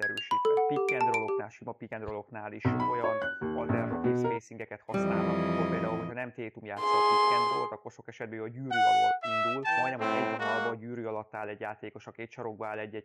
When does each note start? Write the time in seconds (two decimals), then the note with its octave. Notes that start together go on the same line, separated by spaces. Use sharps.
0.02 G#6
0.17 F7
0.31 B5
0.45 A4
0.57 F#5
0.76 G4
0.89 D7
1.01 A5
1.14 D7
1.28 G4
2.65 B1
2.80 B5
3.04 C#5
3.22 F#6
3.41 D#2
3.69 A#1
3.90 E2
4.04 B2
4.24 A#4
4.94 F2 E3 G3 D#5
6.80 G#4 C6
8.71 F#5
9.23 E5
9.65 E3 G5 A5
9.99 A2 C4
10.38 G#3 A#3 F#4